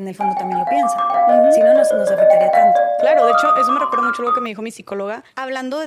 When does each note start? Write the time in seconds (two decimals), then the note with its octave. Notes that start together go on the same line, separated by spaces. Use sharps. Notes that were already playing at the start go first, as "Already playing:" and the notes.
0.21 G#5
0.37 G5
0.52 G#5
0.67 F5
0.83 D6
0.98 D6
1.10 G5
1.14 F5
1.29 D#5
1.44 D#5
1.61 D#5
1.76 D5
1.91 C5
2.07 D5
2.18 D#5
2.30 G5
2.41 G5
2.53 F5
2.75 D5
3.00 D#5
3.11 F5
3.22 D6
3.30 D#6
3.34 F6
3.45 D#6
3.56 D#6
3.69 D6
3.80 C6
3.92 D6
4.03 F6
4.27 D#6